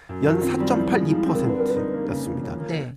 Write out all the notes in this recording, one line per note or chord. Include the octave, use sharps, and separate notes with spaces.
F#2
D#3
F#4
C4 F4
G3
F3 E4
G#3
F3 D#4
E4
C4
A#4
D3
B4
G3 A#4
B4
D#4 A#4
A#3
C#3
F3
C#4
A#3